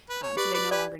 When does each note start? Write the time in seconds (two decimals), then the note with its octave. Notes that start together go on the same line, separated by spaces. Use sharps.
0.10 B4
0.23 C#5
0.37 G4 B4 D5
0.54 B4 D5
0.71 G4 B4 D5